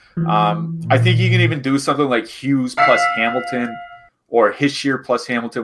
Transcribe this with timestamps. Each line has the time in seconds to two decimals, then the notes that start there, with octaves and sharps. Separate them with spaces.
0.17 E3 F3
0.82 A#2
2.77 F5 E6 B6 C7